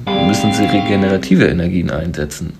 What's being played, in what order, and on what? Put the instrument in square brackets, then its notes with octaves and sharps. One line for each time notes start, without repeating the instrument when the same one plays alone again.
[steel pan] G3 [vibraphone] B3 C4 G#4 [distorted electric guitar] E4 G5 [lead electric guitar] F5